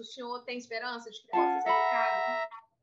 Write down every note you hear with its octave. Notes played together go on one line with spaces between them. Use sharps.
C#4 F4 F#5 A5
A4 E5 A#5 B5